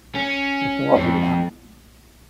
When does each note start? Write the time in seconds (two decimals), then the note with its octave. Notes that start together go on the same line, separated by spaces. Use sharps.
0.15 C#4
0.96 F2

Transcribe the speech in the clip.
والتواصي بالحق.